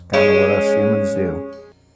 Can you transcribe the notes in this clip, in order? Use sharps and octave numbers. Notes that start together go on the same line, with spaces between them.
G#3 C#4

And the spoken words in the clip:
kind of what us humans do.